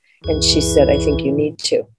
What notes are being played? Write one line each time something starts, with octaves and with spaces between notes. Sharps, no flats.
C#2 F#2 E3 G#4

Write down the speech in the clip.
And she said, I think you need to.